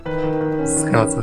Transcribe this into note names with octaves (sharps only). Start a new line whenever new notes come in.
D#3 B4
D#3
D#3
C#4
D#3
C#4